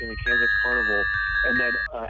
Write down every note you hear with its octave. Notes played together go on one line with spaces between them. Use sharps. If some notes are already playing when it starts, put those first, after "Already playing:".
Already playing: A#6
D#6
G#6
D#6 A6
G6
D6 A6
G#6
D6 A6
D6 G6
D6 G#6
D6 A#6